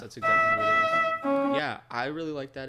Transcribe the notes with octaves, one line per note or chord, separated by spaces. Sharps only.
E5
E5
C#4